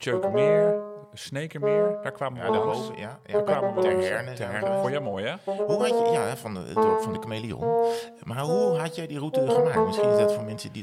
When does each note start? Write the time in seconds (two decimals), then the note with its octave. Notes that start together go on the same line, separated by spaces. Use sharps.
0.12 F#3
0.23 G3
0.34 G#3
1.62 G#3
2.48 A3
3.33 G#3
3.48 G3
3.62 G3
3.76 F#3
4.62 G3
5.48 G3
5.59 G#3
5.69 G#3
5.80 B3
5.91 A#3
6.76 A3
7.62 A#3
8.47 B3
9.33 C4
9.48 A#3
9.55 B3
9.76 A3
9.97 G#3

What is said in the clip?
Tjeukenmeer, Snekermeer. Daar kwamen Ja, we langs. daarboven, ja. ja Daar kwamen we Ter langs. Herne Ter Herne. Vond jij mooi, hè? Hoe had je, ja, van de, het dorp van de chameleon. Maar hoe had jij die route gemaakt? Misschien is dat voor mensen die